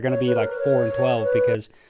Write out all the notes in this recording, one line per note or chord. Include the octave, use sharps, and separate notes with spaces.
C#5
B4
A#4
C#5
B4